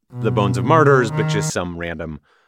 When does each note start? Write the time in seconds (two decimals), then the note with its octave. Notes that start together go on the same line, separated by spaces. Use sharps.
0.12 B2
0.77 C#3
1.10 D#3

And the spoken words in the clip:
the bones of martyrs, but just some random